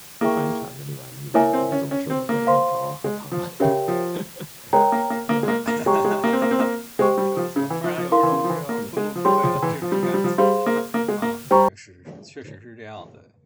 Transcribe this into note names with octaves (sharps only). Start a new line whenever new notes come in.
A#3 E4 G#4 E5 G5 C#6
A#3 E4 A#4 C#5 E5 G#5
C4
C#4
C#4
C4
A#3
C5 F5 C6
G#3
F3
C#3 G4 A#4 C#5 E5 G5
F3
G#3 A#4 C#5 G5 A#5
A#3
A#3
A#3
G#3
A#3
A#3
G#3 G4 C#5 G5 A#5 C#6
G#3
A#3
C4
A#3
C4
A#3
G#3 G4 C5 G5 C#6
G3
F3
C#3
E3
F3
F3
E4 A#4 F5 C6
E3
C#3
F3
E3
A#3
G#3
F3
G3 G#4 C#5 G5 C6
F3
E3
F3
G3
F3
G3
F3
G3 G#4 C5 F5 C6
A#3
A#3
G#3
A#3
G3 C5 G5 A#5 C#6